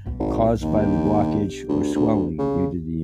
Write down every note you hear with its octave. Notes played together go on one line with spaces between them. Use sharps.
G#1
D#2
D2
D2
C#3